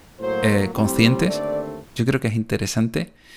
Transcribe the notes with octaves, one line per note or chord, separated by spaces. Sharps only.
A2 F#3 A#3 C5
A2 G3 C4
D#2 D3 A3 C4 D5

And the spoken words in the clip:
eh, conscientes, yo creo que es interesante